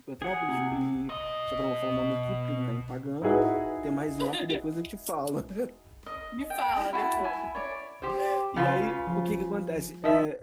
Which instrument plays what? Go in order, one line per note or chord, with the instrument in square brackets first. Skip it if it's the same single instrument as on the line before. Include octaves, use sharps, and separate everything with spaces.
[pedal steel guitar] G#4 F#5
[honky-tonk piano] C3
[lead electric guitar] B2 D#5
[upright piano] D#4 E4 F#4 G#4 B4
[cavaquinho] D#5
G5
E4 F#4 G5 A5
E4 G#5
C#5 D5
[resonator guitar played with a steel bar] G4 C5
C#3 F4 B4
[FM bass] F3
[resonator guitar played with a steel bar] F3 E5 [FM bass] D#4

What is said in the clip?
Petrópolis e só que eu não vou falar o nome aqui porque ele não tá me pagando. Tem mais uma que depois eu te falo. Me fala depois. E aí, o que que acontece? É,